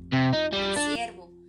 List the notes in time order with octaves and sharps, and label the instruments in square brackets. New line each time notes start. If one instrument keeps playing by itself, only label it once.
[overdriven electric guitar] C3
D#4
G3
D4